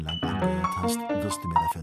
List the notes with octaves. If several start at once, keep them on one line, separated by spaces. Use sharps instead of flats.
F#7
E2
F#3
C#6
A#3
D4
C6
A#5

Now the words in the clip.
lang angehört hast, wirst du mir dafür